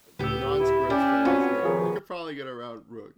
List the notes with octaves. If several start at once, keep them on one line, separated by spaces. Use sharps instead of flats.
C#2 A2 B3 G4 E6
E4
C#4 D4 G4
B3 C4 F4 F#4 C#5
C3 D#3 F3 F4 G#4 A#4